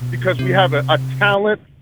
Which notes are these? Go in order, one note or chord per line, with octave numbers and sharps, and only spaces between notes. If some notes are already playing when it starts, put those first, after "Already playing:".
Already playing: B2
C3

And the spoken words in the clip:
Because we have a, a talent